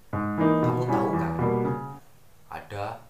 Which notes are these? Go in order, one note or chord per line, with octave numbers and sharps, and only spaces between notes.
G#2
E3 A#3 D#4
B2
G3 C#4 E4
E2
B2 G3 A#3
C#3